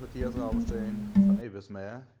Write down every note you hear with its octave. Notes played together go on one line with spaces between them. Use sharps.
A#3
C4
A#3
G#3
G3